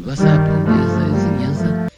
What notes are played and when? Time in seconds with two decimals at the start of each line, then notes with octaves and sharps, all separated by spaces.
0.19 G2 D#3 G3
0.65 F3 A3
1.10 G3 A#3
1.56 F3 A3